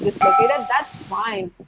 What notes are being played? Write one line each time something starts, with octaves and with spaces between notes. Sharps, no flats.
F#5 G5 E6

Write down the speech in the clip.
dislocated. That's fine,